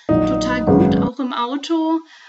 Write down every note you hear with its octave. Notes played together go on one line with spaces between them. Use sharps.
A#1 A#2 F#3 D#4
G#1 F#2 C#3 G#3 B3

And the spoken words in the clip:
total gut, auch im Auto,